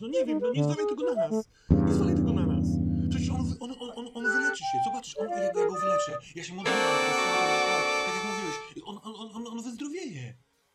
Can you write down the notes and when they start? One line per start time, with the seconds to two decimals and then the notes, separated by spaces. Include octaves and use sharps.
0.13 C5
0.27 D#4
0.41 B4
0.55 D3
0.76 G#4
1.00 B4
1.16 E5
1.30 A3
1.70 E2 G2 C#3
4.20 G4 A4 F#6
4.62 G5
5.16 A4 C#5 D5
5.28 F4 D5 F5
5.54 G#4 A#4
5.73 D5 D#6
6.66 A#3 C4 D4 F#4 A4 F#5 D6